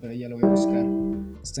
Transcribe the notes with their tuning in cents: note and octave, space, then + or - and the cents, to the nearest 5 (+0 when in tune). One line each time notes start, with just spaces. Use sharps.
G3 +0 E4 -15